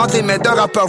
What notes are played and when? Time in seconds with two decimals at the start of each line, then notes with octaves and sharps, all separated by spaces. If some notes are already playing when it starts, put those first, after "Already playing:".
Already playing: C#2 C3 D#3 G3 F4
0.11 G4
0.49 A#4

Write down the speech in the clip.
entre les mains d'un rappeur.